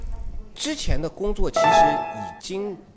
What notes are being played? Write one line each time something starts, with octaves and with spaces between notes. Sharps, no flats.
E5
A5
G#5